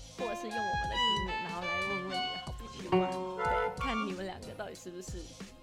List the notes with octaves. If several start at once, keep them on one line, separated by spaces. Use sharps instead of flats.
F4
G#5
B5
A4
D5
F#5
F#3
A4 B4 F5
C#6 D6 F6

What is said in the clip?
或者是用我们的题目， 然后来问问你的好朋友玩。对，看你们两个到底是不是